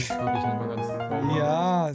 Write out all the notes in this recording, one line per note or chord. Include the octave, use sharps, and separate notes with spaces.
B3 F5
D#5
B3 F#5
G#5
G#3 F#5
A#2
A#2 G#5
D#5
A#2
F5
C#3 F#5
A#5
B3
C#6
B3
B3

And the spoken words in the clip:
ist wirklich nicht mal ganz sauber. Ja,